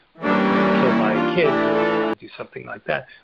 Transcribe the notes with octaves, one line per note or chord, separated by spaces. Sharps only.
E3 G3 A#3 C#4 D4
D4
E4
D4 F4
E3 A3 D4 E4 G4
F4 A4